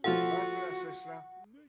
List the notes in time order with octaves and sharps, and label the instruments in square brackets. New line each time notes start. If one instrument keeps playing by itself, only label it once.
[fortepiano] F3 F4 A4 [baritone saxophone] F#4 [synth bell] F#5